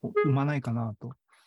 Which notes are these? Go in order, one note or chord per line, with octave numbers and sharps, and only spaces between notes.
G#4